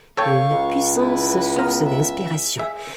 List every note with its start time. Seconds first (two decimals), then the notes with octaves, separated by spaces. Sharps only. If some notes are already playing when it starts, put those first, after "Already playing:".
0.17 A4 C#5 F5 G5 C#6
0.51 C#2
0.97 E4 B4
1.56 B3 A#4
1.87 E5
2.59 G#4 E5